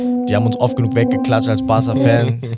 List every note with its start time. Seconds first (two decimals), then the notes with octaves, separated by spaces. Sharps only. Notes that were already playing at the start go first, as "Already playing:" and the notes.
Already playing: B3
0.68 C4
1.02 B3
1.13 C4
1.94 C4
2.00 C#4